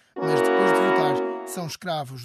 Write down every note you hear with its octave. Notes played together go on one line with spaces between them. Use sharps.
A#3 B3 C#4 E4 F#4 A#4